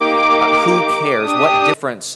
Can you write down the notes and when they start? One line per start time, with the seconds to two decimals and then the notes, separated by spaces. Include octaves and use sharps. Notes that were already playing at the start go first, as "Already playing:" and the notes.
Already playing: A#3 D#4 G4 D6
1.21 D4 G4 D#6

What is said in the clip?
Uh, who cares? What difference